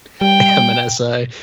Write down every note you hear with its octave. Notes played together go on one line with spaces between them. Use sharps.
G3 G5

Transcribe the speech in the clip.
Men altså, øh,